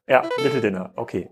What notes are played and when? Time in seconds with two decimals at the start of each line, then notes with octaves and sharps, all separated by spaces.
0.23 E4
0.30 B4
0.38 A4